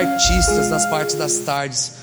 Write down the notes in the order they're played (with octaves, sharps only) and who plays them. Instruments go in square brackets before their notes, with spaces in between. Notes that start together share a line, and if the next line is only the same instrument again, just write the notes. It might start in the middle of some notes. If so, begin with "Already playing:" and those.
[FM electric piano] C#4 [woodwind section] F5
[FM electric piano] G#1 C#2
G#3 F4 G#4